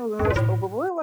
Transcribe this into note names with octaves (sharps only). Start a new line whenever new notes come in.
F2
G2
A#2
A2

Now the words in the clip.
уже, чтобы было